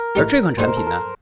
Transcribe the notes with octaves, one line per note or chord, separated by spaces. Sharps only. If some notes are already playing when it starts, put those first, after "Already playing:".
Already playing: A#4
A2 A3 D#4 G4
A#2 A3 D#4 C5
A#4
A4
A#4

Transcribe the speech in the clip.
而这款产品呢，